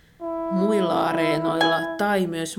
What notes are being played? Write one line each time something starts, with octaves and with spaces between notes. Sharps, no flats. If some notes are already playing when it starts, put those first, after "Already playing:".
E4
G#5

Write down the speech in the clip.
muilla areenoilla tai myös